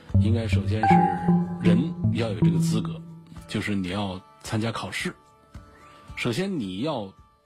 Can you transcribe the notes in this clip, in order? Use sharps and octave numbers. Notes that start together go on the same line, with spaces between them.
G2
G2
G5
F3 G#5
F3
F3
A2
E3